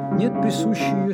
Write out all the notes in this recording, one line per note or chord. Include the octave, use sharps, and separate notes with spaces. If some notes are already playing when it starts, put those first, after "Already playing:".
Already playing: C#3
G3
C#3
E3
C#3